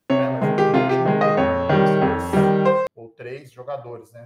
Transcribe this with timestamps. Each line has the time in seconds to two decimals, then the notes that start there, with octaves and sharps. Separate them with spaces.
0.10 C3 C#5
0.41 D#3 G#3
0.58 G4
0.74 C3 F4
0.89 G4
1.06 D#3 G#3
1.21 D#5
1.37 F2 C#5
1.69 D#3 G3
2.02 F2
2.33 D#3 G3
2.65 C5